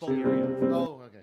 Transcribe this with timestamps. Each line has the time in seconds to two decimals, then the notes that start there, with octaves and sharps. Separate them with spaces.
0.07 C3
0.24 G3 C4
0.43 C3
0.61 G3 C4